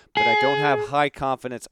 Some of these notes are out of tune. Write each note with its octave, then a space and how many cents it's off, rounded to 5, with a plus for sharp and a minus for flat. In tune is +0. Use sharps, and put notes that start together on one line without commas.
G#4 +25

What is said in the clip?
but I don't have high confidence.